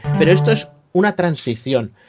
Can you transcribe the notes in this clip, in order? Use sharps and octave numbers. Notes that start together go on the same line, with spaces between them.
D3
G3
D3